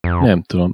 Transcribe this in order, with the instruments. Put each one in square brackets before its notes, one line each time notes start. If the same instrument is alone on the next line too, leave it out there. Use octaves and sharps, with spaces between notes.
[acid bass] F2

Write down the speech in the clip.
nem tudom.